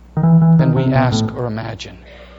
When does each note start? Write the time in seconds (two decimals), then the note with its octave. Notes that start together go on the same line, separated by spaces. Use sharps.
0.17 D#3
0.23 E3
0.42 E3
0.59 D#3
0.77 C3
0.95 B2
1.12 A2